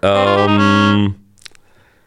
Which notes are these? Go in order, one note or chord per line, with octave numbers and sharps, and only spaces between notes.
C4
F4
G4
D#4
C#4